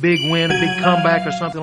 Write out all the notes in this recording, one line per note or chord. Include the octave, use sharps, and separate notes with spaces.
D7 F#7
F#3 G#6 D#7
F5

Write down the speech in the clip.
big win, a big comeback, or something